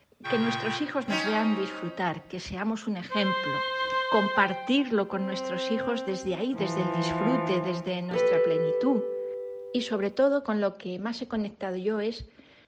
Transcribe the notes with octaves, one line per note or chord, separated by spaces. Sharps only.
A#2 C#3 G5 C#6 G6
C4 C#4 D#4
C5 C6
G5
C4
E3 F3
G4 A4 B4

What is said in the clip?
Que nuestros hijos nos vean disfrutar, que seamos un ejemplo, compartirlo con nuestros hijos desde ahí, desde el disfrute, desde nuestra plenitud. Y sobre todo con lo que más he conectado yo es